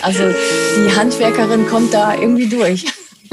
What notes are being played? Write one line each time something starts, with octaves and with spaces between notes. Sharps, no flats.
A3 A#4
C#4
E3
E3
A3
C#4
E3 G#4
E3 G4
A3 F#4
G4
E3 F#4
E3
F4
C#4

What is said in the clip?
Also die Handwerkerin kommt da irgendwie durch.